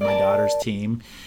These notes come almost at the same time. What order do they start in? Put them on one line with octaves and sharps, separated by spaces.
D5 A#4 A5